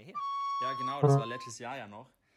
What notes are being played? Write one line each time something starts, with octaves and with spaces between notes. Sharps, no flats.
D6
C#6
D3
C#3 C#6
C6